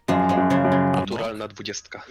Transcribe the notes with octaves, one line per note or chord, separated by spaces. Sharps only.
F#2 F3 G#3
F3 G#3
F#2
C#3 F3
F#2
C#3